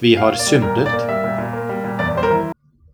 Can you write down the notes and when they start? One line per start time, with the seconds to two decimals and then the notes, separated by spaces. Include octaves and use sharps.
0.17 A#2 F5
0.32 A#3
0.39 D5
0.47 G3
0.62 A#2 A#4
0.78 A#2
0.86 D5
0.93 A#3
1.09 G3 E5
1.24 A#2
1.38 A#2
1.53 A#3
1.69 G3
1.84 A#2
1.99 E2 D5
2.15 G3 C5
2.23 A#4
2.30 E3